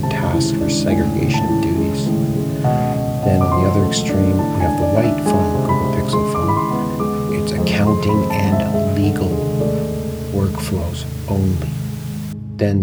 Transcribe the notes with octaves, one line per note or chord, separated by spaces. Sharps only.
C3 A5
E3
D4
A2 G#5
A2
A5
E3
G#3
A2
G#3
B2
B2
B2
D6
F3 C6
A3
D4
A2 A5
G#5
D4
D5
D4
E5
G#3 G#5
C3
B5
C3
G#3 C6
D6
E3
B5
C6
B3
G#3 D6
G#3
F2
G#3 C6
B5
C4
A5
G#2
E5
G#3 E5
D3
G#3
A3 D5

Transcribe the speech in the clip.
the tasks for segregation of duties. Then on the other extreme, we have the white phone, Google Pixel phone. It's accounting and legal workflows only. Then